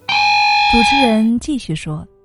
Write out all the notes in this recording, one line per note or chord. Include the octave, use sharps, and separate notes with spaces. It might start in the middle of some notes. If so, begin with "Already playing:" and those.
G5 G#5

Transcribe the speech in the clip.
主持人继续说